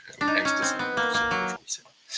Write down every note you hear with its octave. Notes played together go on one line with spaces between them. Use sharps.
D4
D#4
C#4
C4
B3
A#3
A#3
F#3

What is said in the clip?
oui, ah toi, ça va, ça va aujourd'hui, c'est vrai.